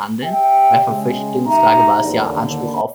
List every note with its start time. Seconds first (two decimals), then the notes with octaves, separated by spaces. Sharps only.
0.23 G4 E5 G5
0.88 C#3 G#3
1.47 D#4 G4 E5 A#5
2.00 A#1 E2 D3 G3
2.30 D#2 D3